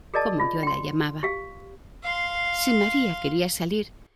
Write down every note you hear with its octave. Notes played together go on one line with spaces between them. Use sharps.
G#4 A#4 D5 D#5 A5
F4
G5 C6
G4 F5
F5 C6